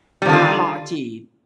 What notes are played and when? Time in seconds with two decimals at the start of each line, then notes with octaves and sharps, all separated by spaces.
0.22 G3
0.26 D#3
0.29 D3
0.33 F4